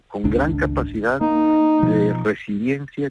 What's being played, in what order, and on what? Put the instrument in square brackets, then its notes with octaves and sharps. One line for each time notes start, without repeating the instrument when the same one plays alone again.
[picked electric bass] G#1 C#2 D4
[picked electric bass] A#3 [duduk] D#4
[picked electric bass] B2 F3